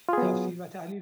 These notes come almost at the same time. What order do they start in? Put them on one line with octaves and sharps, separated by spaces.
F4 G#4 B3 F#3